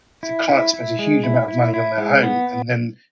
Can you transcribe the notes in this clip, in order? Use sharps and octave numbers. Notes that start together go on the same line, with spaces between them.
E4
E4
E4
G#3
E4
E4
E4
G#3
B3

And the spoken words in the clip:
the client spends a huge amount of money on their home, and then